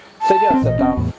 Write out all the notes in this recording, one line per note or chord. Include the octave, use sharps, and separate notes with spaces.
A5
C4 C#4
A1 A#2 D#5
F1 C4 C#4
E2 A2 B3